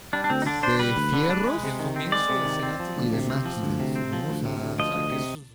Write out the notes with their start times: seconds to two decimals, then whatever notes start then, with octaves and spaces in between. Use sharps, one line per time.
0.13 G3 D4
0.24 D4
0.30 D2 C4
0.42 D#4
0.46 D3 D4
0.63 D4 C5
0.79 G3 B4
0.96 D2
1.13 D3
1.30 D4
1.46 G#3
1.63 C3
1.79 D#3
1.96 C4
2.12 G#3 D5
2.30 C3
2.46 D#3
2.63 C4
2.80 F3
2.97 D2
3.13 C3
3.30 C4
3.46 F3
3.63 D2
3.80 C3
3.95 C4
4.13 F3
4.29 D2
4.46 C3
4.62 D2
4.79 F3 D#5
4.95 D2
5.12 C3